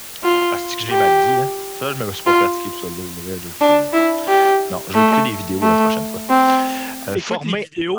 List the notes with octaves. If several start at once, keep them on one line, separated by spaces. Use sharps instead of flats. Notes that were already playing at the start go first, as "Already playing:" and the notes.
F4
G4
F4
D4
E4
G4
A3
A3
C4